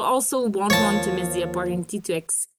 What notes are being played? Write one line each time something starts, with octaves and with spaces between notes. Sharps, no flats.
D#2 F3 C#5 A5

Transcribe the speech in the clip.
also won't want to miss the opportunity to ex-